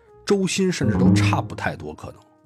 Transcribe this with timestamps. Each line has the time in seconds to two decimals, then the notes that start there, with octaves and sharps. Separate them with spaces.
0.83 G#2
0.94 F#2
1.05 G#2